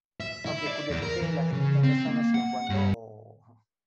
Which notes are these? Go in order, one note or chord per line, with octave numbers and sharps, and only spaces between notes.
E5
E4
D5
E2
A#4
E3
C#3
C4
A#3
F#5
G2